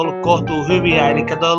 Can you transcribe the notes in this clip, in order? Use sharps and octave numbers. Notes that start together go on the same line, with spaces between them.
F#3
A#1 F#2
G5
B1 F2 G3 C#4
D#2 A#2 E3 G#3 A#3
A5